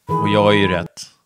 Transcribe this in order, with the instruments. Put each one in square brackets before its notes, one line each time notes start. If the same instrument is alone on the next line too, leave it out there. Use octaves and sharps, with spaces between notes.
[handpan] D#3 E3 G#4 [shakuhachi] B5